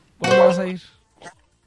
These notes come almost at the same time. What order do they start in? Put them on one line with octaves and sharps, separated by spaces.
F#4 B4 C5